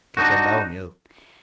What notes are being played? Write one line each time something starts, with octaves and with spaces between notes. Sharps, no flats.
D4 D#4 F#4